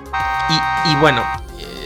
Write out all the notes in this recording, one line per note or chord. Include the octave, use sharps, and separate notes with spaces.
G5 A#5 C6 C#6 D#6 E6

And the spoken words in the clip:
Y, y bueno,